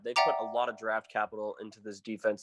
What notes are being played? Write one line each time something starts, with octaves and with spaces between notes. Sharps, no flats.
D5 E5 F#5 G5 A#5 D6